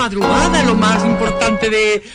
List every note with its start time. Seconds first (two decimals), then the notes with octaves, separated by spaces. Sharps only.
0.21 F#2 A#3 B3 C#4 C5 F5
0.95 G#3 C#5